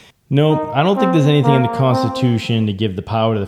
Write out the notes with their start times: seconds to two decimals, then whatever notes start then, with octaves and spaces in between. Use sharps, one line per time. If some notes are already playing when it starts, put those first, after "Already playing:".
0.49 D#4
0.97 C4
1.44 A#3
1.91 C4